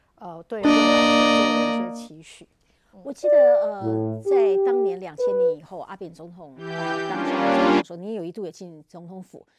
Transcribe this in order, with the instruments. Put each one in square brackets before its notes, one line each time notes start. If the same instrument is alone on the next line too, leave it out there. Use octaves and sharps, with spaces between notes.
[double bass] A#3 [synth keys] D4 [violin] D5 D#5
[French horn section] D5
A2
G4
B4
[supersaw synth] E3 G4 G6
G3 A#3 C#4 D4 F4